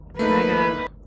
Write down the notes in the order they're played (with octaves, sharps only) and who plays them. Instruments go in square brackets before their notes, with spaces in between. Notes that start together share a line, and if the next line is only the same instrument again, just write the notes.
[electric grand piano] A3 A#3 D#4 [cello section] B4